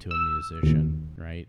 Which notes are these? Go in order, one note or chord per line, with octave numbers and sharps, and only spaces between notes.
E6
D#2